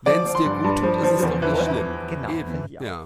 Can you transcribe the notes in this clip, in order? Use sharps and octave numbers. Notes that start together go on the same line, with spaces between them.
F3 D5
F3
C6
G2
G2
F3
F3
E2
E3